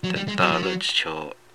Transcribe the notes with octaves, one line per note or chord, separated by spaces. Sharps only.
F#3
G3
G#3
F#3
F3
F#3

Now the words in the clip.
等到热气球